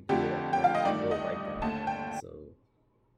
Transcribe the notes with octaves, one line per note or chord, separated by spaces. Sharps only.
F2 D3 F3 A3 G4
G5
F5
D#5
G2 D#3 A3 D5
D#5
D#2 D3 A3 A5
G5